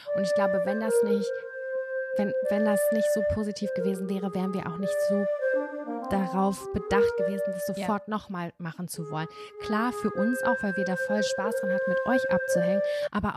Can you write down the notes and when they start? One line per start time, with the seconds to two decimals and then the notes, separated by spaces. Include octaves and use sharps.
0.06 D5
0.65 C5
0.86 A#4
1.05 A#4
1.25 C5
2.43 D5
3.62 C5
3.77 A#4
3.92 G4
4.06 G#4
4.22 G#4
4.81 D5
5.40 C5
5.54 D4
5.70 D4
5.85 A#3
6.00 C4
6.59 G4
6.74 G#4
6.88 A#4
7.18 D5
7.38 D5
8.96 G#4
9.56 G#4
10.15 C5
11.34 C5
11.43 A#4
11.50 C5
12.52 D5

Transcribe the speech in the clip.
Und ich glaube, wenn das nicht, wenn, wenn das nicht so positiv gewesen wäre, wären wir auch nicht so darauf bedacht gewesen, das sofort ja. nochmal machen zu wollen. Klar für uns auch, weil wir da voll Spaß dran hatten, mit euch abzuhängen, aber